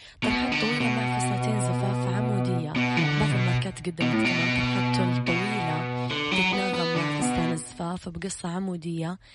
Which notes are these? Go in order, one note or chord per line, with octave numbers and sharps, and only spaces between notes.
B2
D3
B2
B2
E3
D3
B2
B2
A2
B2
B2
D3
F#3
B3
B3
D3
B2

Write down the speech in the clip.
طرحات طويلة مع فساتين زفاف عمودية. بعض الماركات قدمت كمان طرحات تل طويلة تتناغم مع فستان الزفاف بقصة عمودية